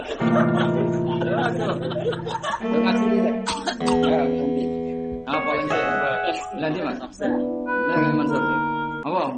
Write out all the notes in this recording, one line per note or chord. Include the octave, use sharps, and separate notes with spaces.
A2 C3 E3 A#3 D#4 F4
G3 A3 A#3
E2
C#5
G#4 D#5 E5 F#5
B3 D4 E4
B4
D3 A#3 D#4
A#4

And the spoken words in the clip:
Lo kasih rilek. Ayo nanti. Paling sih. Nanti mas. Lah kayak Mansur. Apa?